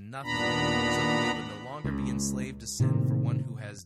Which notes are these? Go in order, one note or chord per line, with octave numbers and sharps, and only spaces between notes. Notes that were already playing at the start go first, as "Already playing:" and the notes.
D#2 A#2 B3 D4 A#5 B5
C#2
A2 C3 D#3 A#3